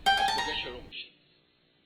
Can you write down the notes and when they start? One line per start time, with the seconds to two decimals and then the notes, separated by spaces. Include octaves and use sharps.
0.06 G5
0.17 G#5
0.28 A5
0.38 A#5